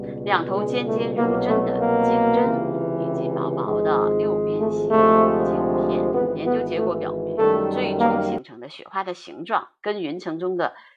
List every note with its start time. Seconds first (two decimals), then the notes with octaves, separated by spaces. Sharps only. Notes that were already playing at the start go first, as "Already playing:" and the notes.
Already playing: C#2 B2 G3
0.24 G#3
0.55 G#3
0.86 A3
1.17 C2 B2 F#3 A#3
1.48 A3
1.79 A#3
2.41 C#2 C3 E3
3.65 G#1 G#2 F3 G#3
4.58 A3
4.89 D2 C3 F3 G#3 A3
6.14 G#1 G#2 E3 B3
6.45 B3
6.75 A3
7.38 F#2 D#3 G3 A3
8.00 A#3